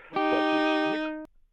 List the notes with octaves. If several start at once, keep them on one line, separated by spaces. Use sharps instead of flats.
D#4 G4